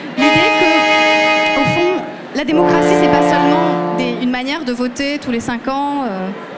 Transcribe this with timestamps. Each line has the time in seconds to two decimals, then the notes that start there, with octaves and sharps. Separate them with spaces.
0.18 D#4 G#4
2.52 D3 F3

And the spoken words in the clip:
L'idée que, au fond, la démocratie, c'est pas seulement une manière de voter tous les cinq ans,